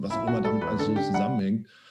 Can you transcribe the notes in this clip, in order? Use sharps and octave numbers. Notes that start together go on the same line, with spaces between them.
B1 E4
B1 F#4
G3 A4
E2 B4
D3 A4
D3 G4
G3 F#5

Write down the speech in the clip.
was auch immer damit alles so zusammenhängt.